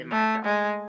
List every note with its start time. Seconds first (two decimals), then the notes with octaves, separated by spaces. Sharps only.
0.11 A3
0.44 G#3